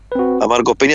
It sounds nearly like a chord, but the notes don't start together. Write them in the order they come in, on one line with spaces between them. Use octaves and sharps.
B4 C4 F#4